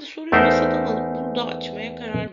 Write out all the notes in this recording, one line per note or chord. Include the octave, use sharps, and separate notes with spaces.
E2 A3 D#4 A#4 C5